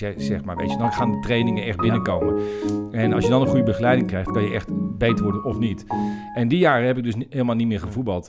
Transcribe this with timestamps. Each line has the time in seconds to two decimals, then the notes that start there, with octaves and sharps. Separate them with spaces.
0.16 C#3 G#3 C#4
0.56 C#3 G#3 C#4 A#5
0.70 G#5
0.84 G#5
0.97 C#3 G#3 C#4 A#5
1.39 A#2 F#3 C#4
1.79 A#2 F#3 C#4 D#6
1.94 C#6
2.07 C#5
2.21 G#2 G#3 D#4 G#4
2.62 G#2 G#3 D#4
3.02 G#2 D#3 F#3 C#4 F#4
3.23 A#4
3.44 G#2 D#3 F#3 C#4 C#5
3.85 G#2 F#3 D#4
4.27 G#2 F#3 D#4 C#6
4.67 F#2 D#3 G#3
5.08 F#2 D#3 G#3 D#6
5.30 C#6
5.50 A#2 G#3 D#4
5.90 A#2 G#3 D#4 G#5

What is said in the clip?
zeg maar. Weet je. Dan gaan de trainingen echt binnenkomen. En als je dan een goede begeleiding krijgt, kan je echt beter worden of niet. En die jaren heb ik dus helemaal niet meer gevoetbald.